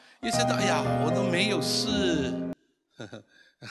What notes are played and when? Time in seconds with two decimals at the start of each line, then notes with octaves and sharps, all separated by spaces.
0.23 F5
0.33 B2 D#5 G5
0.59 G#3 D#5 G5
0.84 B2 D5 F5
1.10 G#3 C5 D#5
1.36 B2
1.49 G4 B4
1.62 G#3
1.88 F2
2.14 F2